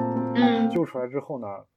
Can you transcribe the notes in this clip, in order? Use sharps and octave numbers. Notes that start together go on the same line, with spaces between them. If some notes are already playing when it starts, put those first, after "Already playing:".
Already playing: A#2 A3 C4 A5 A#5
C4
A#3 G5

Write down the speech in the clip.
嗯，救出来之后呢，